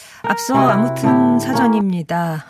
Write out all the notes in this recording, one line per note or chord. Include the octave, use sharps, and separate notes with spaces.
A#4
C3 E4 F#4 D#5
E4
A2 D3 E4 G4
A#3 C#4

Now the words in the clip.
앞서 아무튼 사전입니다.